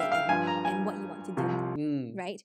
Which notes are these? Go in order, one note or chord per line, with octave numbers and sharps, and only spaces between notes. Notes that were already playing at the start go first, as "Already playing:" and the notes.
Already playing: G2 E5 F5 G5
F5
G2 F3 G#5
A#5
G#5
C2 C3 F3